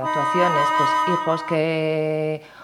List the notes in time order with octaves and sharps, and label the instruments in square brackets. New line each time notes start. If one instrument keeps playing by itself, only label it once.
[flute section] D#4 B5 D#6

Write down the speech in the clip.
actuaciones, pues hijos que